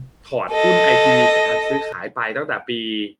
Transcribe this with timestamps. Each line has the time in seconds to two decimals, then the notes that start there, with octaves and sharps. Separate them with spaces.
0.50 A4 D#5